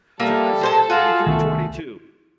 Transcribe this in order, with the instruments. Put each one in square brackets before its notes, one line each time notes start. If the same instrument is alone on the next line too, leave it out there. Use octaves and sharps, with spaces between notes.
[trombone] G3 [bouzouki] A#3 F4 E5 [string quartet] A4
[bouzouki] A#2 C5 A5
[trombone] F4 [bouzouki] F#4 G#4 F#5
[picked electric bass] C2 D#3 [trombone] A3